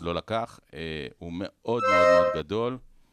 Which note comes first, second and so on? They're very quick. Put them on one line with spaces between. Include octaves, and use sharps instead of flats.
E6 C5 C6 D#5